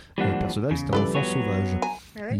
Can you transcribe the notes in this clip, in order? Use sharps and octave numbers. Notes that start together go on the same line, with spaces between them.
E3 F3 G3 A#3 D4 F#5
E2 C#3
F3 G3 E4 A4 B4 D5
F#3 B3 C#5
G#5 A#5